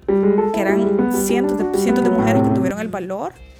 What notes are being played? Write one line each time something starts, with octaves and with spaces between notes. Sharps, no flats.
G3
G#3
A4
E4
G3
G#3
B3
G3
G3
D4
F#4
G3
B3
F#3
A2
C3
C3